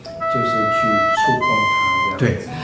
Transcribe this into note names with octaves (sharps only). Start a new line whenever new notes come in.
E5
A5
C6